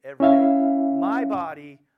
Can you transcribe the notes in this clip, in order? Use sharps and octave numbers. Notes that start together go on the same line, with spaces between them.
C#4 E4 E5 F5